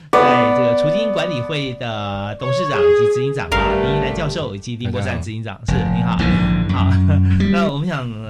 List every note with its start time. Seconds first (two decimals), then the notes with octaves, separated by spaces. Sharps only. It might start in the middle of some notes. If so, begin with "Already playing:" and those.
0.13 B3 D5
2.40 C#5
2.72 G#4
3.52 G#1 G2 D3 A3 G4 A#4 F5
5.68 F1
6.19 A#1 G#2 D3 E3
6.69 F#2
7.40 G3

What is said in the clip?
在这个储金管理会的董事长以及执行长哈林依兰教授以及林国山执行长是您好，好，那我们想